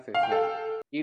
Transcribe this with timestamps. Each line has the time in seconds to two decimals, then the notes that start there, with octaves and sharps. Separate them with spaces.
0.14 F5
0.23 G5
0.32 A4